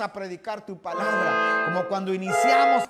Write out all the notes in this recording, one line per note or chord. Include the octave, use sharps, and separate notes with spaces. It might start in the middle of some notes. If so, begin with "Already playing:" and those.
E3 G3 A3 G#4 C5
G#4 A4 B4 E5 F5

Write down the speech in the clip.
a predicar tu palabra, como cuando iniciamos